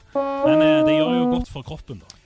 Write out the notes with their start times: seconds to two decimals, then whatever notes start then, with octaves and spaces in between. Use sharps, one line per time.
0.15 C#4
0.45 D#4
1.05 B3